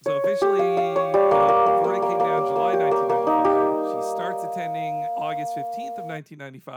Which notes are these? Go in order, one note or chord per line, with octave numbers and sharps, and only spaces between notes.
C#5
C#5
G4
F5
F5
C#5
G3
A#3
A#3
A#3
A#3
A#3
A#3
A#3
A#3
G4
A#3
A#3
D#4
G4